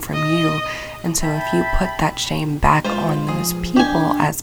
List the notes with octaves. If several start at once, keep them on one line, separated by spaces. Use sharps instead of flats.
D#5
E5 G5 A5 B5
G#3 F4 B4 C5
F3 G#4
D4 G4 G#5